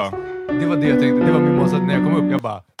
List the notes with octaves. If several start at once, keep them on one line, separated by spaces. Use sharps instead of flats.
F#4
D4
B3
F3
F#3
D4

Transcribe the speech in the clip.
Ja. Det var det jag tänkte, det var min målsättning när jag kom upp. Jag bara,